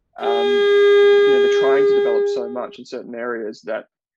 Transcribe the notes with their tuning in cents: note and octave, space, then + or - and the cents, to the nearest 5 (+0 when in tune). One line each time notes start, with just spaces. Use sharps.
G#4 -40